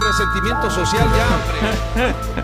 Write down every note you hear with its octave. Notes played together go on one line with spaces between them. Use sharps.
C#6 E6 F6 G#6